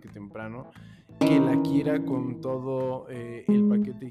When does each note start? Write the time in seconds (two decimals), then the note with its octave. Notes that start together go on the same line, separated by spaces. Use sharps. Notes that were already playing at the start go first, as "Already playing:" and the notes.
1.21 D#3 E3 C#4
3.49 G#3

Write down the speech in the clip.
que temprano que la quiera con todo eh, el paquete